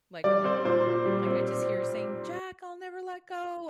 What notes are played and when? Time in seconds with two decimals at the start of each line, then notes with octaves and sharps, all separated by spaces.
0.24 G3 D5
0.44 C4 C5
0.65 A#2 C5
0.86 A#2
1.06 G3
1.27 C4